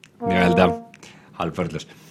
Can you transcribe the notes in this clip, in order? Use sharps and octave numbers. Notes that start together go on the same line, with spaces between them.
A#3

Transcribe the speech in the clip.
nii-öelda, halb võrdlus.